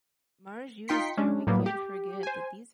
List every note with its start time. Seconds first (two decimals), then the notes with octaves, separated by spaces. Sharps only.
0.88 D#4 F4 G5 C6 B6 C#7
1.17 G#3 C#4 D4
1.47 A2 F#3 G3 A#3 B3
1.66 G4
2.23 C5 G#5